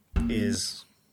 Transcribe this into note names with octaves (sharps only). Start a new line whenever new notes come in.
A#3